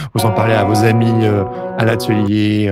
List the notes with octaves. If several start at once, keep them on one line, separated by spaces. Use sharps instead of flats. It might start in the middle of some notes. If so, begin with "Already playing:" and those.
F#3 A#3
A#3
B2
B3
B2
B2
B2
F#3
B2
B2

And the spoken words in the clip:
vous en parlez à vos amis euh, à l'atelier.